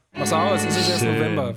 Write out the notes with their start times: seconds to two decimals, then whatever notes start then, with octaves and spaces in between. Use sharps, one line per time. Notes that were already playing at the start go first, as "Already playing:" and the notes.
0.15 G#2 G3 A3 D4 F#4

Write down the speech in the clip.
Mach's aus, es ist erst Schön. November.